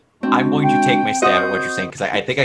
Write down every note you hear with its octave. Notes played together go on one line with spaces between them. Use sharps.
G#3 C4 D4 F#4
G5
F#4 C5 D#5 D#6 G6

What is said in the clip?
I'm going to take my stab at what you're saying because I, I think I